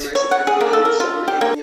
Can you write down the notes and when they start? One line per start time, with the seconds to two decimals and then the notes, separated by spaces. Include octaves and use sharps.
0.15 C#5
0.31 F#5
0.47 G#4
0.61 A#3
0.73 A4
0.85 A#4
1.00 F4
1.28 G4
1.41 A#3